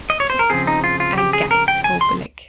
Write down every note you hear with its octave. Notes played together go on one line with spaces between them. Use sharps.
D#5
C#5
C5
A#4
C#3 F3 C4 G#4
D#4
F4
F4
G4
G#4
A#4
G5
G#5
C6